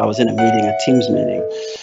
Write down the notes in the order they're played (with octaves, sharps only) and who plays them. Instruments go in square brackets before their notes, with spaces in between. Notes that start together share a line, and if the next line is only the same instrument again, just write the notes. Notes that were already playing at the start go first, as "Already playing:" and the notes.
Already playing: [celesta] C#5
E5
[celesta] C#5 [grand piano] F#5
[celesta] E5
B4
D#5
A4